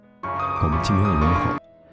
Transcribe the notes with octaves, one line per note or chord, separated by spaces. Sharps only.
F#2 C#3 F3 C#6
D#6
D6
F#2 C#3 F3 C#6
D6
D#6
C#3 F3 A#3 D4 F4 C#6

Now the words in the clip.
：“我们今天的人口，